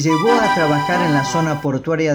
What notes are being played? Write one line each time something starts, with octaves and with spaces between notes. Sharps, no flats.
B5 D6
G3 B3 D4 G5 B5
G5 B5
D3
G3 B3 D4
B2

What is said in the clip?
llevó a trabajar en la zona portuaria